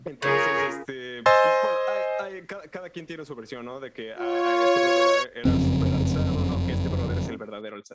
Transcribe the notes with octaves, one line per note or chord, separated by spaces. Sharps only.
C#3 F4 G#4 A#4 C#5
C5 D#5 G#5 C6 E6 A6
F4 C#5
F#1 F2 C#3 C4